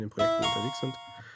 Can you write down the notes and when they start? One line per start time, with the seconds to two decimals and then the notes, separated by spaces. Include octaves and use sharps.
0.19 E4 E5
0.42 F5 A#5 C6 C#6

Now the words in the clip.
den Projekten unterwegs sind.